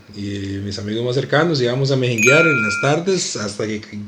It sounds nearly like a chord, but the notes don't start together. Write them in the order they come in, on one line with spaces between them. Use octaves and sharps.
D#7 D7 F6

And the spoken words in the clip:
y, mis amigos más cercanos íbamos a mejenguear en las tardes hasta que